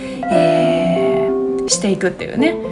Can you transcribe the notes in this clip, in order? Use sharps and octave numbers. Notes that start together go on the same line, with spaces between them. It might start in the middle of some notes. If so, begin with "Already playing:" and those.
F5
F4 E5
C4
G4
C4